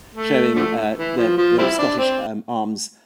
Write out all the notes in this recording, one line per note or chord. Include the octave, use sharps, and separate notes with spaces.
A3
D3 F3 A3
E3
F3
F3
G3 C4 E4
D4
C4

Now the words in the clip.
showing uh, the, the Scottish um, arms